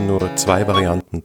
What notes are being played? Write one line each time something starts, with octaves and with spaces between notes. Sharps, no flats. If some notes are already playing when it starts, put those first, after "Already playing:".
Already playing: E3
C#3
B2
C#3 C#6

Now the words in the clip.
nur zwei Varianten